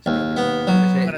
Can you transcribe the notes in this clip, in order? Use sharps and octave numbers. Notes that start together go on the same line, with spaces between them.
D#2
B3
F#3